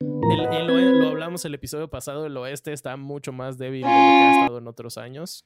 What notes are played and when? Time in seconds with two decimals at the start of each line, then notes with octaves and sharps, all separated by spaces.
0.01 D3 B3
0.23 A2 E3 F3 A#4 A#5
0.39 B4 D#5 F#5
0.68 C4 B4 G#6
3.83 C#4 F4